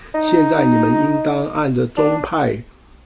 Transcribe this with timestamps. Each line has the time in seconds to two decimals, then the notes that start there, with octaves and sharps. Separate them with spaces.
0.15 D#4
1.97 D4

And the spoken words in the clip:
现在你们应当按着宗派、